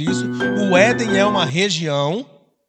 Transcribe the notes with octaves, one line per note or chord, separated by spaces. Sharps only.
B2 F#6
G3 B3 G6
B2 F#6
A6
G3 B3 G6
C6
A5